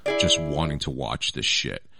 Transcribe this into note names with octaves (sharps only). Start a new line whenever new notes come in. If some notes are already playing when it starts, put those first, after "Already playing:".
E4 G#4 D5